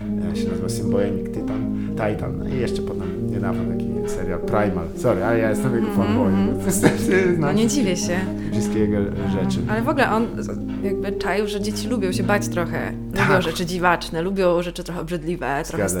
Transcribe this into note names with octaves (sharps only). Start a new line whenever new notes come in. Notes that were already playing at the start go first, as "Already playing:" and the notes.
Already playing: G#2
G#3
A#3
A#2
A#3
G3
C4
G#2
D#3
F2
G#3
G4
F3
A#2
A#3
G3
G#4
G#4
G3
G3
F3
C4
G#3
C#4
G2
G3
G3
G#2
A#3
D#3
G#3
C#4
G#2
D#4
G#3
F2
C3
C3
A#2
C#4
F3
G#2
C4
G4
G#4
G#4
G#2
C4
A#2
D#4